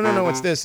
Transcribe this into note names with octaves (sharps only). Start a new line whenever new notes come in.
A#2
C3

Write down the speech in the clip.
no, no, it's this.